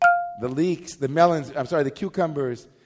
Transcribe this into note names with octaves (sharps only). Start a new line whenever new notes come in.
F5 F6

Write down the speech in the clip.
the leeks, the melons, I'm sorry, the cucumbers,